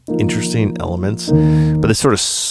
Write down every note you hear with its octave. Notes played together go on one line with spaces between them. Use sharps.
F3 A#3 D#4
D#2 D#3 A#3 D#4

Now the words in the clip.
interesting elements, but they sort of